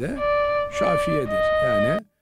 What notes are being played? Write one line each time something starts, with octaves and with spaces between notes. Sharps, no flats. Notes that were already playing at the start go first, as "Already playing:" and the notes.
D5
D5
D#5